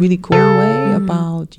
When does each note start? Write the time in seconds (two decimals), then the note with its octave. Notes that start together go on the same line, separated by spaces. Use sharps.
0.32 C#3 A4